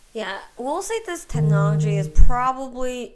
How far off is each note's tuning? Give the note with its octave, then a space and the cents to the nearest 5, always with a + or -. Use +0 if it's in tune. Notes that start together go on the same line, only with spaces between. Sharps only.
D#3 -30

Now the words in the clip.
Yeah, we'll say this technology is probably